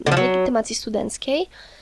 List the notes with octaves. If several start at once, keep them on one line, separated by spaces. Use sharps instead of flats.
D3
F3
F#3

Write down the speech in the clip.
legitymacji studenckiej